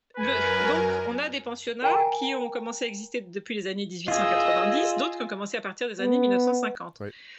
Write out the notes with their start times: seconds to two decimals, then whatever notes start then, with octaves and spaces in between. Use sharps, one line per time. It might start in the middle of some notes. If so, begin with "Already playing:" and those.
0.17 F#2 A#4 B4 G#5
1.83 A#4 G5 G#5 A#5
4.08 F4 G#4 D#5 E6
5.99 B3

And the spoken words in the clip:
le, donc, on a des pensionnats qui ont commencé à exister depuis les années 1890, d'autres qui ont commencé à partir des années 1950.